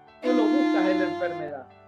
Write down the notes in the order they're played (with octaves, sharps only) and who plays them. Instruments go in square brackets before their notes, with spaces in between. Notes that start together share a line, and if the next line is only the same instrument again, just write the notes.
[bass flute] D#4 [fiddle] F4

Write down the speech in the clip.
Tú lo buscas en la enfermedad.